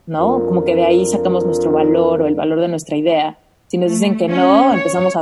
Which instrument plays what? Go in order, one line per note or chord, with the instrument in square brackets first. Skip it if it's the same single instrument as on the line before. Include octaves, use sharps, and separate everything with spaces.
[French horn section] F2 D4 F4 A#4
[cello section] A3
C#4
C#5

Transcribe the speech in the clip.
¿no? Como que de ahí sacamos nuestro valor o el valor de nuestra idea. Si nos dicen que no, empezamos a